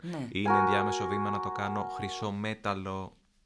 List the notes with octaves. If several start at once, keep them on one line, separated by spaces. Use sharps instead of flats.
F#4 A#4 G#5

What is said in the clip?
Ναι. Είναι ενδιάμεσο βήμα να το κάνω χρυσό μέταλλο.